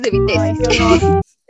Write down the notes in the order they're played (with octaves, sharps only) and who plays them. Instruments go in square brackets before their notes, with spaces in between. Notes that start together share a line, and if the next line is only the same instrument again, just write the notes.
[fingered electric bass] B1 B2 A#3 [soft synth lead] G4
[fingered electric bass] G2 C4 [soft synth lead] D#4 [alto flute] E5
[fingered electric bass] G#1 [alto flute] B4
[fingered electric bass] C2 F#2 G3 [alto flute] E4 [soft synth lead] D#6
[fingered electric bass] F2 E3 F3 [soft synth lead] G4 [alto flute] G5